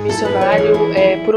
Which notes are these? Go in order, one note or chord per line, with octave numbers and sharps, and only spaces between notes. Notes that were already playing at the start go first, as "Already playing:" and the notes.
Already playing: G#2
E4 A4
B4
E4
C#5
E3
G#4
E4 G#4
E4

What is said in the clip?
missionário, é, por